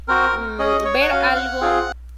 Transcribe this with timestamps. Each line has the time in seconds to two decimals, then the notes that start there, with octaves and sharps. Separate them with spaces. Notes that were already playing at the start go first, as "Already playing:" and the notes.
0.08 C4 F#4 A#4
0.59 C#4 G#4 D#5
0.85 C#5
1.01 F#5
1.11 C#4 F#4 F5
1.36 F#5
1.61 C4 F4 G#4